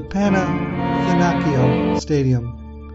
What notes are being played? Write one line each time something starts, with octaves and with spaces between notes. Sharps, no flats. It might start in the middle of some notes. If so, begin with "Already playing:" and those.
F#2 D3 F3
C#3 F3 F#3 A#3
G2 F3 A3 B3 D4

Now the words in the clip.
Pana Thanakia Stadium